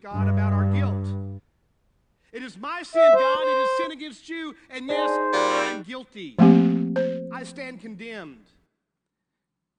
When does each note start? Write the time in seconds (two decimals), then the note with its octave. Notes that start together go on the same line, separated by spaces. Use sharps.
0.13 G2
2.95 E5
3.14 C5
3.40 C5
4.89 D4 D#4 G#4 C5 D#5
5.33 A#2 G3 C#6 F#6 A6
6.39 F3 A3 A#3 C4 G4
6.96 C5